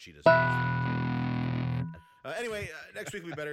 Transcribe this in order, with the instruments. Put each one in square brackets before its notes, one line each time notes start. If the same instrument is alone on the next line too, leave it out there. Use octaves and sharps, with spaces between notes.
[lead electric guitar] E2 B2 [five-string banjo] E5 [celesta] B5 F#6